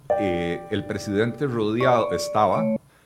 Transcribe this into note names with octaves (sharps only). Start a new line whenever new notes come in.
D5 G5
D5 C#6
A3 C#5